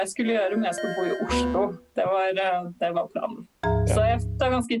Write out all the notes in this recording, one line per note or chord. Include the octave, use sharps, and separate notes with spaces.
F4 D5 G6
D#5
D2 B3 B4 B5
D2 G#2 F3 G#4 E5 A#5